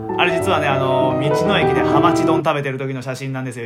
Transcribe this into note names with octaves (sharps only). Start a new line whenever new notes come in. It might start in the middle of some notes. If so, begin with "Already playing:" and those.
Already playing: A2
F#3 A5
E5
G2
D#5
F#3 E5
D#5
D#3
D#5
A4
E2 B4
G4
B2 G4
D#4
A2 E4
F#3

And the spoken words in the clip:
あれ実はね、あの、道の駅でハマチ丼食べてる時の写真なんですよ。